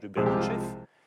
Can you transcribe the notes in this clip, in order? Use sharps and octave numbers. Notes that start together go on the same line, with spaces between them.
C2 C3 F3 G#3 G#4
G4
F4